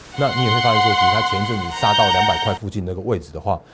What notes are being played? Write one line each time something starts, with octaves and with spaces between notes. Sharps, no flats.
F#5 C6
F#5 A#5 G6